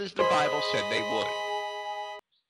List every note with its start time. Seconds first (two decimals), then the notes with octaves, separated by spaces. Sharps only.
0.19 G#4 C5 D#5 B5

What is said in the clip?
as the Bible said they would.